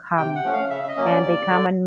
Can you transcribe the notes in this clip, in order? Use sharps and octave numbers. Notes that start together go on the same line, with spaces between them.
C3 G5
F#5
F3 A3 C#4
F5
C#3 E5
E5
D#5
F#3 A#3 C#4
D5
D#2 D5
D3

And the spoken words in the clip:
come and they come on